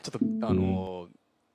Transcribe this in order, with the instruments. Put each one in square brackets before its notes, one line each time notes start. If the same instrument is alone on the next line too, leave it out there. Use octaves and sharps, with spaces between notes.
[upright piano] A3
F#2